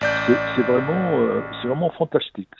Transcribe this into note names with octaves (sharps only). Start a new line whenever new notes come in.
A1 D5 G6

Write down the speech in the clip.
c'est vraiment, c'est vraiment fantastique.